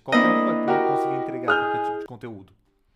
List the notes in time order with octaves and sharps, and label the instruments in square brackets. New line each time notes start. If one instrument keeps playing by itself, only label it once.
[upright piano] A#3 C4 D4 [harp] E4 D#5
[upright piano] F#4 G4 A#4
[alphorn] G#4 [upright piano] D#6 F6 G6